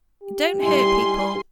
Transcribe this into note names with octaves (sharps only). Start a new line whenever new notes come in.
G4
G3 D#4 E4 G#5 C6